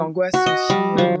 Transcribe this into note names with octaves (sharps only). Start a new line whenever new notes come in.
F#4
D#5
G3
F3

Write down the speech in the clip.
angoisse aussi mmh.